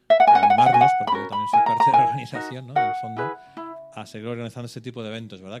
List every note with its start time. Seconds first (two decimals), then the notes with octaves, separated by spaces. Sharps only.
0.10 E5
0.20 F#5
0.27 G#5
0.31 C#4 F#4 A#4 F#5
0.43 G#5
0.50 F#5
0.58 G#5
0.66 F#5
0.72 C#4 F#4 A#4 G#5
0.81 F#5
1.07 B5
1.12 C#4 F#4 A#4
1.32 B5
1.53 E4 A#4 G#5
1.66 A#5
1.80 A#5
1.94 E4 A#4 G#5
2.34 D#4 F#4 A#4
2.75 D#4 F#4 A#4 F#5
3.16 E4 G#4 B4
3.57 E4